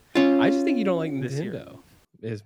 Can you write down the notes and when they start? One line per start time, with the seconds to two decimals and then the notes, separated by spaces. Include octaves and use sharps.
0.15 C#4 F4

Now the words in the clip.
I just think you don't like. Nintendo. Is